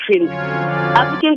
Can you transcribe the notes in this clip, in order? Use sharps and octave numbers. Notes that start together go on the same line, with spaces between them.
F2 D3 F#3 C#4 F4 C#5
D5